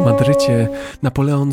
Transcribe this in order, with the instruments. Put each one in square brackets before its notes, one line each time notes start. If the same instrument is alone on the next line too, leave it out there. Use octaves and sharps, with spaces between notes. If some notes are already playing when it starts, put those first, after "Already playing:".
Already playing: [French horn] C#4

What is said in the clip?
Madrycie, Napoleon